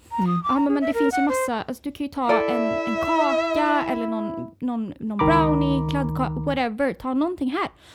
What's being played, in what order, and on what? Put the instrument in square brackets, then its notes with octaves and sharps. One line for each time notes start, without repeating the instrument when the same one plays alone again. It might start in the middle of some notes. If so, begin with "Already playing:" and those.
[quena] A#5
D#6
D6
A#5
G#4
E5
A#4
F#5
C5
[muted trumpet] E4 [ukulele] A4 D5 [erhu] E5
[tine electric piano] C#2 D#3 A#5 B5 D6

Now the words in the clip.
Mm. Han bara, men det finns ju massa, alltså du kan ju ta en, en kaka eller någon, någon, någon brownie, kladdkaka, whatever, ta någonting här.